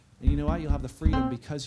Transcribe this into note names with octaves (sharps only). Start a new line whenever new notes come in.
C#4
C#4
C#4
C#4
C4